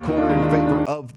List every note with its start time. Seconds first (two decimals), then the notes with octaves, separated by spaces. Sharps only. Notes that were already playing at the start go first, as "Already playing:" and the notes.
Already playing: D#2
0.09 D#4
0.17 D4 F4
0.29 D#3 G#3
0.42 D4 F4
0.67 D4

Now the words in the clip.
quarter in favor of